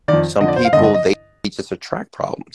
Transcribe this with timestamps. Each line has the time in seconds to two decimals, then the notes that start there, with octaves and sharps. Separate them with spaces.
0.08 D#3 D5
0.13 F2
0.41 D3 D#5
0.44 F2 D5
0.56 C5
0.64 F5
0.73 D3 D#5
0.77 G2
0.83 D#5
0.94 D#5